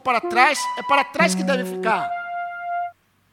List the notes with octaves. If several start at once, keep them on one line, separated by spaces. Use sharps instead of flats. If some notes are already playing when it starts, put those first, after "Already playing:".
F4
B5
F#3
F5
F5